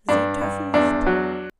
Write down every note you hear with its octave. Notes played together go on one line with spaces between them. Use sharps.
G2 D4
G2
E2 D4
F#3